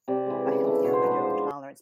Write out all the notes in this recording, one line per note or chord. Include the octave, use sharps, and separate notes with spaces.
C3 D5
E3 G#3
C#3
E3 A3
B2 C#5
C5
G#3 B3 D4 B4
C5
F3